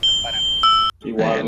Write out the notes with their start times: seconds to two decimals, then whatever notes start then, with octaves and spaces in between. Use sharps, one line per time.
0.03 G7
0.63 E6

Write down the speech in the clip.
Para mí, Igual.